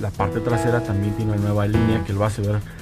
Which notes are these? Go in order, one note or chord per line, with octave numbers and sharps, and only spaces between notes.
E3 B3
A#4 E5 G#5
F2 D3 E3 G3 A#4